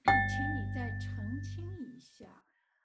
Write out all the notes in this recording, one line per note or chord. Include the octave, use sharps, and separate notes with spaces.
G1 G5 A6